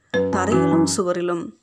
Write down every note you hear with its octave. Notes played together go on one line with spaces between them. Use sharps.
F#2 B4
F#2
E3 F#4
F#2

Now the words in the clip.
தரையிலும் சுவரிலும்